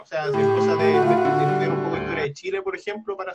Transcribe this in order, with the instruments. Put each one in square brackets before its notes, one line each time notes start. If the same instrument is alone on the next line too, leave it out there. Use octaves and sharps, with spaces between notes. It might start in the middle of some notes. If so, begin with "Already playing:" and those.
[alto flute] G#4
[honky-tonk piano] A2 [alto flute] G4
[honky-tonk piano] A2
[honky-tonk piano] A3 [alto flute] G4
[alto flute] F#4
[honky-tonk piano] A3 [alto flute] F4
[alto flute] F#4
[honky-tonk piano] D3
G3
D3
D2